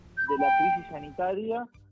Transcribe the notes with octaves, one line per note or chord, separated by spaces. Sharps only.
G6
B5
G5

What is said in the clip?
de la crisis sanitaria,